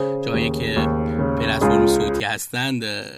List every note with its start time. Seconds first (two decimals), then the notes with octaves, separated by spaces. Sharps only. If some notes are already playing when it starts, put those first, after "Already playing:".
Already playing: C#3 G#4 C5
0.33 D#2
0.76 D#2
1.19 C#3
1.61 C#2 F4 G#4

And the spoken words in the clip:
جایی که پلتفرم صوتی هستند